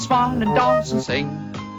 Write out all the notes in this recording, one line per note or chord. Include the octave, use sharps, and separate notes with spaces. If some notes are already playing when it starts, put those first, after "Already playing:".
G#2
D3
D#5
C3